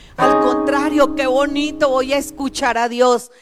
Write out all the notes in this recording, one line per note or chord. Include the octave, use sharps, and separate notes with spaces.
C4 C#4 D#4 G#4